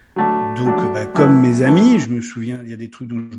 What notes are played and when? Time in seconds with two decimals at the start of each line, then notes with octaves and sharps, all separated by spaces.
0.16 F#3 A3 D4
0.66 F#3 A3 D4
1.15 F#2 E3 A3 E4 B4
1.65 F#2 E3 A3 E4 B4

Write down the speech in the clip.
Donc, bah, comme mes amis, je me souviens, il y a des trucs dont je